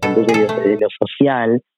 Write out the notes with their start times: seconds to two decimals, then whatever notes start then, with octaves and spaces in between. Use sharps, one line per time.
0.02 B2 A4
0.29 G#4
0.34 A4
0.49 A3